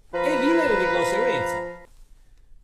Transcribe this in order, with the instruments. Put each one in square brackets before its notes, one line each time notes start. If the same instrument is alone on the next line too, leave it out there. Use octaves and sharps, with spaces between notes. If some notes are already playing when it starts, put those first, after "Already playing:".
[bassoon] F3 [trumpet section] B4 [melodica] F5 A#5 B5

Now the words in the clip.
e vivere di conseguenza.